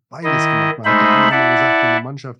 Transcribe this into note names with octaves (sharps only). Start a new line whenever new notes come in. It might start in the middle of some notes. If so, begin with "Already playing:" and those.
D#3 E4 D#5
G#3 A3 D#4 C5 E5 B5
E4 D5 E5 F#5 A5